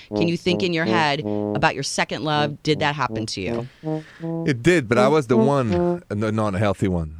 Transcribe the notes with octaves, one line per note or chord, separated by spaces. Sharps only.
G#2
G#2
A2
G#2
A2
G2
A2
A#2
D#3
E3
G#3
A3
F3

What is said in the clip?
Can you think in your head about your second love? Did that happen to you? it did, but I was the one, the non-healthy one.